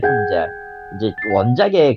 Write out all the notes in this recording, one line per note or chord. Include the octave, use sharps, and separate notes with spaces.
G#4 F#5 G5 G6 G#6
A6 C7
F#5